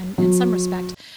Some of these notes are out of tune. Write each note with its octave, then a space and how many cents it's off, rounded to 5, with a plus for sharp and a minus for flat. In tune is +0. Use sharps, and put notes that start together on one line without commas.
F#3 -35